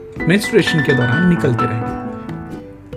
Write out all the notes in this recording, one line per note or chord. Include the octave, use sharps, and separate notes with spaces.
B3 B6
B3 B6
B3 A6
A6
B3 A6
F#6
A3 F#6
A2
B3 E6
B3
A3
E3